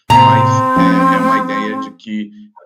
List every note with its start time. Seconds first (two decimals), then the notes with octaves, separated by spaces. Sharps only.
0.10 A2 C3 A#3 C4 A#5
0.76 F3 A#3 C#4